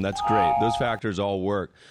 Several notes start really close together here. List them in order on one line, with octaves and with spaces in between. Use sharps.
G5 G#5 D#6 A#5 F5